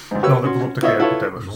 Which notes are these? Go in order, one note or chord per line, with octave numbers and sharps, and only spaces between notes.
C#2 G#2
A#3 G4 B4 C#5 C#6 E6
C#4 F#4 C6
B3 E4 F4 C#5 D#5 E5
E4 F4 A4 B4 C#5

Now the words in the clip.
Ну, але було б таке, як у тебе, що Ну.